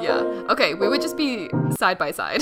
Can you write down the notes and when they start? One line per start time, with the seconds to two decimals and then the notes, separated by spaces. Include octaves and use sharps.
0.08 C4 F4 A#4 D#5
0.80 C4 F4 A#4 D#5
1.52 C3 D#3 A#3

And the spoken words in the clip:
Yeah. Okay, we would just be side by side.